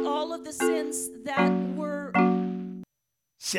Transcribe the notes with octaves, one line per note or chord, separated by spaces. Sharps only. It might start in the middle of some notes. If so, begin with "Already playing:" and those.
Already playing: C4 F4 A4
C4 F4 A4
F#3 A#3 C#4 F#4
F#3 A#3 C#4 F#4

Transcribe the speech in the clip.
all of the sins that were se